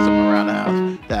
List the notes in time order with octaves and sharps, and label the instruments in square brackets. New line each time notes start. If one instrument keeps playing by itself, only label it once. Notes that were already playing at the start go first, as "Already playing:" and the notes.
Already playing: [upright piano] G#3 [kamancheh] D#4
[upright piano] F#3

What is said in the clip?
some around the house that